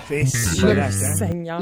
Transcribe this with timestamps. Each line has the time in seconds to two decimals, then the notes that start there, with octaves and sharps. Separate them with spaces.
0.21 C3
0.34 A#2
0.45 E2
0.58 F2
0.70 G2